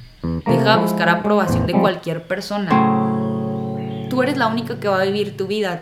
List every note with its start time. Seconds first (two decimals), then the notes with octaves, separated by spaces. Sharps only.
0.24 E2
0.46 C3 A3 A#3 A#5
0.74 F3 G#3 E4
1.24 G#3
1.46 A1 E2 C5
1.73 F3 G3 G#3 C4
2.70 A2 C#3 F#3 E4 C5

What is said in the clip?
Deja de buscar aprobación de cualquier persona. Tú eres la única que va a vivir tu vida.